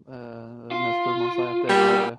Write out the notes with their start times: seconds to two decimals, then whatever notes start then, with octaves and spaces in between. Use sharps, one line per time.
0.71 F4
1.69 B2 G3 A#3